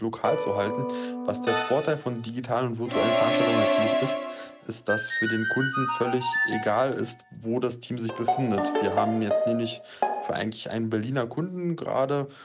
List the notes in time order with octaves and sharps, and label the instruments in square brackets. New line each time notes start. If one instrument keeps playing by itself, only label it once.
[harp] A4 B4 D5
[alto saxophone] B3
[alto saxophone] A4 [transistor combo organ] D#5 F#5 A5
[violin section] C4 D4 F4 C#5 D5 E5
[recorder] G6
A#6
F#6
G6
F#6
D#6
A#5
G5
A#5
A6
F#5
[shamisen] C5
F#5
D4
A4
F5
D#5
G#5